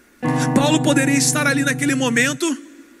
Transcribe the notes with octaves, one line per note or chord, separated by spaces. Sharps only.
C3 D#3 B3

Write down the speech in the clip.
Paulo poderia estar ali naquele momento,